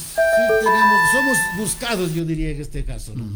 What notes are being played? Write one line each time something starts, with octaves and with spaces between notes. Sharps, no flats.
E5 G5
E5
A4
A5 B5
B5